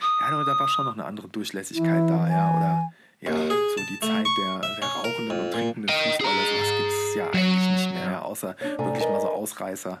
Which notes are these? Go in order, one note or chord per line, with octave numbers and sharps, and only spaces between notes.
D#6
E3 E4
G#5
D#2
G#4
A5
A3
C#6
E5
C#4
A#4
F2
A#2
D#5 G5
G#4 A#5
F#3 C#5
D4 C#5
A2 C3 A4 D5 G#5 A#5
A#4 B4 D5 D#5 G#5 A#5